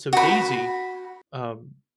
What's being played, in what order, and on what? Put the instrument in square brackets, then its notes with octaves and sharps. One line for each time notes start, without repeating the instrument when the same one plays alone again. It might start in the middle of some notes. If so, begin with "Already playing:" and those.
[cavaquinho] F#4 B5